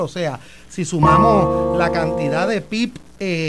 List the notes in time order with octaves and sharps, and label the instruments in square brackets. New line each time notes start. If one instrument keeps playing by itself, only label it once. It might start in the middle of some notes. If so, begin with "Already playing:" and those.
[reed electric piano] D2 E4 A5 [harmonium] F3 A#3 [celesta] A#5 C#6 D#6